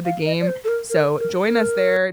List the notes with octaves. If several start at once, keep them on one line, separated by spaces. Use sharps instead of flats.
F5
D#5
D5
C5
A4
A#4
A#4
A#4
A#4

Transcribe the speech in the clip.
the game. So join us there.